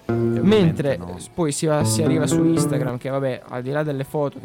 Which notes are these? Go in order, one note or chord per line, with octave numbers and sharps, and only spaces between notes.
A#2
A2
C3
E3
D3